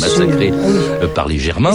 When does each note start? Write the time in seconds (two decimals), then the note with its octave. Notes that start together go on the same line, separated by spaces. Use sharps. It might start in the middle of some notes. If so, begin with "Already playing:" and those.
0.06 D#3 G#4
0.26 D#3 C#4
0.46 C#3 C#4
0.57 D#3
0.67 C#3 G#4
0.77 D#3
0.88 C#5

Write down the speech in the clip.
massacrées Ah oui. euh, par les Germains.